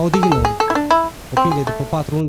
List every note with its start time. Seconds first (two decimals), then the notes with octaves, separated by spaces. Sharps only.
0.14 A4
0.23 G#4
0.32 A4
0.45 G#4
0.60 A4
0.70 E4
0.75 D4
0.91 E4
1.37 C4
1.51 G#4
1.67 A3